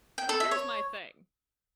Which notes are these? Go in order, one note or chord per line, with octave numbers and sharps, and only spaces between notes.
G5
A4
E5
C#5